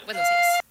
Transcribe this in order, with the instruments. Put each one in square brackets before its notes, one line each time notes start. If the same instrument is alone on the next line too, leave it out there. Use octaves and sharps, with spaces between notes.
[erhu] F5